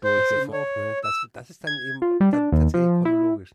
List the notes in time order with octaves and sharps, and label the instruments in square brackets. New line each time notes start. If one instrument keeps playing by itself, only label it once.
[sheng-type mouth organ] C5
C#5
E6
[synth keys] G#6
F4
G3
D4
D#2
F3
E4